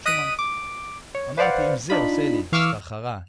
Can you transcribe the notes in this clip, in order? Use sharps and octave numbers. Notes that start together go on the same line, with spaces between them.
D#5 D#6 F#6 B6 D7 D#7
D6
C#5
B4 C5 D5 F5 F#5
D4 D#4 F4 B5
E3 F5 C#6 D6 E6 F6